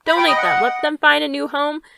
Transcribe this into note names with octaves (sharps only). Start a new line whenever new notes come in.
B5
G5
D#5
F#5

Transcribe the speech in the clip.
Donate them. Let them find a new home.